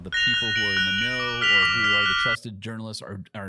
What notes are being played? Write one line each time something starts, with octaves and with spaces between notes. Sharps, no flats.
F#6 A#6 F7
F#6
D7 F#7
F#6
D7 F#7
D6
F6 B6 F7
D6
F6 B6 F7
F#6